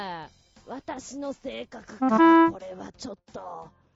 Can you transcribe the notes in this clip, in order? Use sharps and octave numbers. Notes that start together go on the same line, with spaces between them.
C4
A3
E4